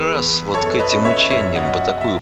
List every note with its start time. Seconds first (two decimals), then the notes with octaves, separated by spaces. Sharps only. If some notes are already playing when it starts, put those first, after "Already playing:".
Already playing: E2 G#4 B4
0.16 B3
0.54 F#2 A4 C#5
0.79 B4 D#5
0.92 C#4
1.05 C#5 E5
1.30 F#2 C#5 E5
1.56 D#5 F#5
1.68 F#2
2.01 E5